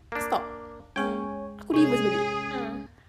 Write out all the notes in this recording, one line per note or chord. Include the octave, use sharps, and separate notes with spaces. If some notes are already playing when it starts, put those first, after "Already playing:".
A#3 D4
G#3 C#4 G#4 C#5 G5 G#5
C3 G#3 C#4 G#4 G6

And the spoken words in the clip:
stop. Hmm. Aku reverse balik. Ah.